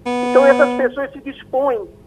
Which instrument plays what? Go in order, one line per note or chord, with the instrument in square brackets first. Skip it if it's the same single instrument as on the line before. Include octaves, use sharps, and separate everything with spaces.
[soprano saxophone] B3